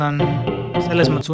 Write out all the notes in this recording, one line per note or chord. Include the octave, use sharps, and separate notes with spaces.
F3 D4
G2
F3 D4
C3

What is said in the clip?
on selles mõttes